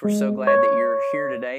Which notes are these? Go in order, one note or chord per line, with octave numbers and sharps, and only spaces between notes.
G#3
C#5